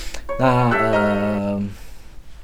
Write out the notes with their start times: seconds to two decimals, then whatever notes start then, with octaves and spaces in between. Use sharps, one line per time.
0.29 C#5
0.71 G4 A4 E5 E6 F#6
0.93 D#5 A#5 F6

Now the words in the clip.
那呃，